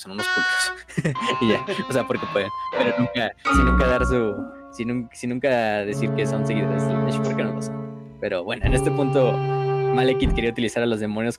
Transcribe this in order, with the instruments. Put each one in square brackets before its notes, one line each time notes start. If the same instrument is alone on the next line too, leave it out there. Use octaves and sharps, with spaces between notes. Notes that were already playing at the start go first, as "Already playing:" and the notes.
[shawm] F#4
[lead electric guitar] C4 G4 [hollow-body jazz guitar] C6
[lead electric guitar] C4
E2 D#3
C6
[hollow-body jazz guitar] B4 D5 A#5 [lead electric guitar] C5 F5
[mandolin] C#4 D#6
[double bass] C#3 A3
[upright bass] C#3 [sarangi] G4
[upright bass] F4